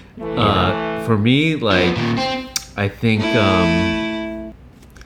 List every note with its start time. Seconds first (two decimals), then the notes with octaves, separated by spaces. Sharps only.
0.22 E3 A3
1.71 F3 B3
1.97 A#2 D#3
2.18 C4
3.18 A3 E4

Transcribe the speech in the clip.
Uh, for me, like, I think um,